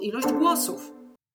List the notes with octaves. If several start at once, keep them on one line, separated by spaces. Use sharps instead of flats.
B3 D4 A4 C5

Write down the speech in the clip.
ilość głosów.